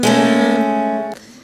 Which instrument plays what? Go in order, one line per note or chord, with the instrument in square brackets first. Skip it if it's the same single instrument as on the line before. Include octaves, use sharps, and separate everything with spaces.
[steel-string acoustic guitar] G#3 A3 C#4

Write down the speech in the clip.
Nej.